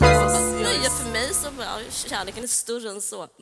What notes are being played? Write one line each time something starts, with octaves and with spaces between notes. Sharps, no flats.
D2 F4 B4 D#6 C7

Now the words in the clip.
För jag har- bara, jag nej, för mig så bara, kärleken är större än så.